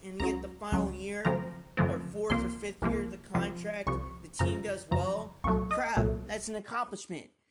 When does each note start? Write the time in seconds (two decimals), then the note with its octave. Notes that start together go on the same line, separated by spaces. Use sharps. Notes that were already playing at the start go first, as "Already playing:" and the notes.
0.20 C#2 C#3 F#3 A#5
0.72 C#2 C#3 F#3
1.25 F#2 C#3 F3 A3 C4 A#5
1.77 F#2 C#3 F3 A3 C4
2.30 C2 C3 F3 A#3 C6
2.82 C2 C3 F3 A#3
3.34 C2 C3 F3
3.87 C2 C3 F3 C#6
4.39 F#2 C#3 F3 A#5
4.91 F#2 C#3 F3 A#5
5.44 C2 A#2 F#3 A3 C#6
5.71 D#5
5.97 C2 A#2 F#3 A3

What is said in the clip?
and get the final year or fourth or fifth year of the contract, the team does well, crap, that's an accomplishment.